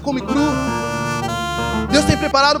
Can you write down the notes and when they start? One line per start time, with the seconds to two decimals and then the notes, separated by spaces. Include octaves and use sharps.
0.12 F3
0.20 G3
0.27 A3 C4
0.36 A#2 A#3 D4
0.52 C3 C4
0.67 A#2 A#3
0.82 A#2 A#3
1.21 G4
1.28 F4
1.58 A#2 A#3
1.73 A2 A3
1.88 G2 G3 G4